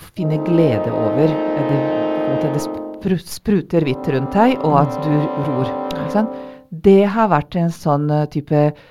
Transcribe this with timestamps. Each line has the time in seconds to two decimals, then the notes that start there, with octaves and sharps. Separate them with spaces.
0.19 A#2 A3 C4 D#4
3.78 D#2 D3 G3 C4